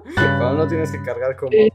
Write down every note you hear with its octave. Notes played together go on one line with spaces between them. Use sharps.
G2 C#3 B5 F#6 A6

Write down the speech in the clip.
Cuando no tienes que cargar como